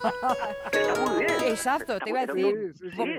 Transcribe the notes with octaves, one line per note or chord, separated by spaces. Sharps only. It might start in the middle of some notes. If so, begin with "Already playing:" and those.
Already playing: B4
C#5
F#2 D#3 G#3 C#5
B4
A#4
G#4
E4
D#4
E4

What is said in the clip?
que está muy bien. Exacto, Está te iba a decir, Sí, sí, sí.